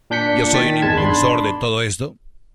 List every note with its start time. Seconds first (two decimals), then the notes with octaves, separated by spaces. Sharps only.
0.10 A#2 D4 G6 B6 C#7
0.54 D#3 A6 B6
0.82 G#1 E2 G#3 A5 G#6
0.97 D4 B5 C6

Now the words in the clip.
Yo soy un impulsor de todo esto.